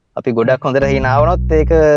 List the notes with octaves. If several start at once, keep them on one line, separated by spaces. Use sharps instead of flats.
C#2
A#2
B1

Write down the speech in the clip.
අපි ගොඩක් හොඳට හිනාවනොත් ඒක